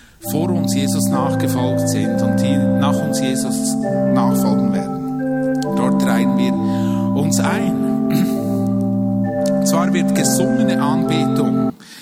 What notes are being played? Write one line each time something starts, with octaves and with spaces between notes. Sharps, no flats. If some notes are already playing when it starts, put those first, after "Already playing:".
A2 G3 C4
A2 E3 C4 C5
D5
A2 G3 C4 C5
D3 A3 C4
C3 G3 C4 D5
A4
D3 C4
C5
D3 G3 C4 E4
E4
A2 G3 C4
D3 A3 C4 G4
A2 G3 C4
D3 G3 C4 D5
C3 A3 C4 C5
C3 A3 C4 A4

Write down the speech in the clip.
vor uns Jesus nachgefolgt sind und die nach uns Jesus nachfolgen werden. Dort reihen wir uns ein. Zwar wird gesungene Anbetung